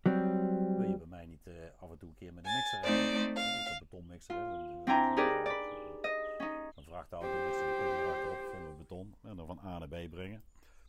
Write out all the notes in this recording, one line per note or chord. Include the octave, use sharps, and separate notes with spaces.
F#3 G3 C4
G#5 A6
A3 C4 D#4 C5 D5
F5
F4
C4 D4 E4 G5 G#5 A#5
D#4 G4 G#4 A#4 B4 D5
D5 B5
D#5
C#4 D#4
G4 C5